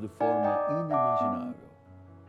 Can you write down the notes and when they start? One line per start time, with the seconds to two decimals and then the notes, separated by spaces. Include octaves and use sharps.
0.20 D#4 D5 F#5 G#5
0.43 D5 D#5 G5 A#5 D6 D#6
0.90 D5 E5 F#5 A5 D6
1.21 B3